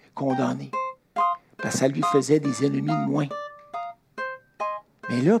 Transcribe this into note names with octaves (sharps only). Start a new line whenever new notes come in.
G5 A#5
C5
F5 C6 D#6
C5
F5 C6 D#6
D5
F5 A#5 D#6
D5
F5 A#5 D#6
C5
D#5 G#5 C6
C5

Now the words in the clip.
condamner. Parce que ça lui faisait des ennemis de moins. Mais là,